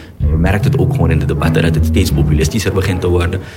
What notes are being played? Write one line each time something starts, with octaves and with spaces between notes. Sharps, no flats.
F1 D2 D3
C3 D#3
D#3 B3
E2 A#3
C#2 D3 F#3